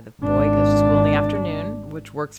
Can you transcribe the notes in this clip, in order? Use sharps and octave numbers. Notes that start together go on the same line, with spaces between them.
G#1 D4